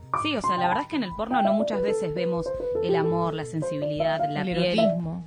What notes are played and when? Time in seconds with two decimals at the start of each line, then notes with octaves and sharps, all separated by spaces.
0.14 D6
0.44 C6
0.57 G5
0.64 A5
0.72 B5
1.31 G5
1.45 E5
1.60 D5
1.73 B4
1.88 A4
2.16 B4
2.46 C5
2.60 B4
2.75 A4
2.89 G4
3.04 A4
3.62 C5
3.82 D5
4.00 E5
4.19 F5
4.78 E5
4.84 D5